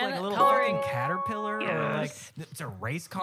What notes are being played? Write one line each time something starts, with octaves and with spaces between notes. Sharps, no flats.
C#5 G#5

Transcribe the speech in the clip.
And like a little coloring- fucking caterpillar or like it's a race car.